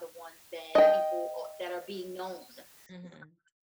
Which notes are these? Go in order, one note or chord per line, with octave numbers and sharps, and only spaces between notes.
D#5 G5